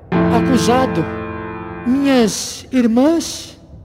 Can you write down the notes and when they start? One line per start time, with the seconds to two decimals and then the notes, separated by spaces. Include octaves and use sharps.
0.12 F2 A2 A3